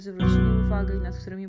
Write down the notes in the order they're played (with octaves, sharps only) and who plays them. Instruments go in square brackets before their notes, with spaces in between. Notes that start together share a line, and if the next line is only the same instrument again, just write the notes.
[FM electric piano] B1 F#2 B2 E3 F#3